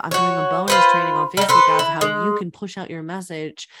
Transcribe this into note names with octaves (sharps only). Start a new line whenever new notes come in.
F#4 C#5
F4 B4 C5
G3 D#4
A4 B4 C5
E4
G#3